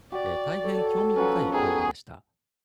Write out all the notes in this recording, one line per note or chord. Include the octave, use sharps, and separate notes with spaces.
F#4 G4 D5
A4 C#5
F3 F#3 C#4 B4
D#3 B3 D#4 G#4